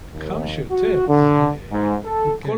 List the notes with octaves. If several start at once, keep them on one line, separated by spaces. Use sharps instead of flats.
D#2
F#4
D3
G#2
A4